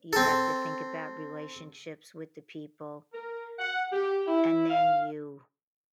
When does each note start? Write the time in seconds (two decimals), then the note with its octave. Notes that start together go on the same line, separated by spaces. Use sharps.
0.13 C4 A4
3.13 A#4
3.59 F#5
3.91 G4
4.27 E4
4.69 F5